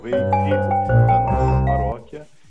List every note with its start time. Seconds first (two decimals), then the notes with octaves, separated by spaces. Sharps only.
0.13 G2 C#5
0.33 G#5
0.51 C5
0.71 G5
0.89 A#1 A#2 C5
1.09 G5
1.28 C2 C3 A#5
1.48 A#5
1.67 F5